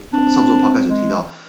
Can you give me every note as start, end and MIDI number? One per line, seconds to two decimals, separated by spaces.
0.13 1.09 60
0.13 0.75 62
0.89 1.17 56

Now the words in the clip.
上周 podcast 有提到。